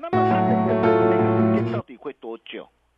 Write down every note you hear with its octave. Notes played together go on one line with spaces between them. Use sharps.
A2 F#4
F#3 A3
A2
F#3 A3
A2 F4 A4
F#3 A3
A2
F#3 A3
A#2